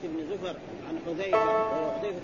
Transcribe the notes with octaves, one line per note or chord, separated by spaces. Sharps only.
E4 A4 E5 C#6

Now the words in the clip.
بن زفر عن حذيفة وهو حذيفة